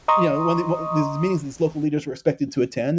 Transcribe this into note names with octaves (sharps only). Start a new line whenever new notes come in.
D#5 A#5 C6 C#6 D#6